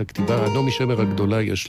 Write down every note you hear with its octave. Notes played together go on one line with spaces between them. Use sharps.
G2 F3 G#3
A#4
G#4
A#4
F2 C3 G3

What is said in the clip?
הכתיבה, נעמי שמר הגדולה, יש